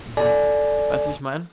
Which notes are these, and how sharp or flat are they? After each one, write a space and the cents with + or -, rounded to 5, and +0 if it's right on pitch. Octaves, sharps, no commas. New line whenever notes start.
A4 +0 D5 +0 G#5 +20